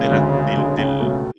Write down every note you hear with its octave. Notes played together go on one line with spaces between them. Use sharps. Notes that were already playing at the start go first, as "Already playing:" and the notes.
Already playing: E1 C#3
D2 D3 G#3
E1
D2 D3 G#3
C#2 C#3
B2 A3